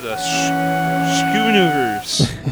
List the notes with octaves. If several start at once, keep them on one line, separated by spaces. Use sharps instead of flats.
E3 C#4 F#5